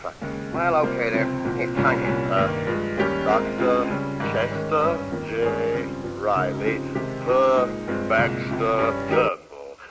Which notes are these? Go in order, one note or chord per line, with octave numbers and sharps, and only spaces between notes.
D#2 C#3 G#3
C#2 C3 F3
C3 G3 A#3 F4 C5
C#2 C3 F3 C4
C2 A#2 F3 C4
C2 A#2 G3 C#4 F4
C2 A#2 G3 C#4
G2 D#3 A#3
G2 F3 G#3
D#2 D#3 G3 C#4 G4
A#2 G#3 C4 F4 A#4
C#2 C#3 G#3 C4 F4
C#3 G3 C#4
G#2 D#3 G3
D#3 G#3 C#4
G2 G3 C#4
F2 D#3 A#3
G2 D#3 G#3 C#4 G#4
C#3 G3 C4 F4 G#4
G2 F3 C4
C#2 C#3 G#3 D#4 A#4
C#3 F3 C4 D#4 G4
C3 D#3 G#3 C4 G4
C#2 C#3 G#3 D#4
A#2 G#3 D#4
G2 F3 G#3 C4
C2 A#2 G#3
C#2 C3 F3
G2 G3 C#4
D#3 G#3 D#4 G4 A#4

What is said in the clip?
I, Well, okay then. Here, sign here. uh, Dr. Chester J. Riley, per Baxter Turnbull.